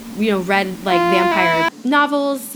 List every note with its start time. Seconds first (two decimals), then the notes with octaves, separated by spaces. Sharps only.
0.89 F4
1.31 E4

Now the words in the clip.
you know read like vampire novels.